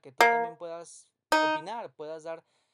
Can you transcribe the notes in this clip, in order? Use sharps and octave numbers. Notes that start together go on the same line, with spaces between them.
A#3
D#4